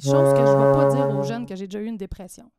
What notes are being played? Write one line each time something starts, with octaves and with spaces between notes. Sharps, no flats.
C#3